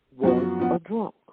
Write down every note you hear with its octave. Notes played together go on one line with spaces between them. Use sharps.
F#2 F3 B3 F#4
F3 B3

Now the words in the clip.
was a drunk.